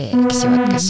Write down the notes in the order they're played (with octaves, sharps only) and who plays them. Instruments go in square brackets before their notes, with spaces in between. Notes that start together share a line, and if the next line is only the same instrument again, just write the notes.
[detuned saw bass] B3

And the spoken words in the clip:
eks ju, et kes mm -hmm.